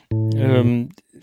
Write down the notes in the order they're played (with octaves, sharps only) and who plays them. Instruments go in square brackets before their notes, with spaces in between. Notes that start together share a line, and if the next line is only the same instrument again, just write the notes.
[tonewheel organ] A2